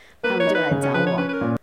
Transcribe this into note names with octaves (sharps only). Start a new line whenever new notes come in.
A#3 B4
C#5
D#4
B4
C#3
C#4
F3 B4
C#5
C#4 B4
B4
A#4
A#2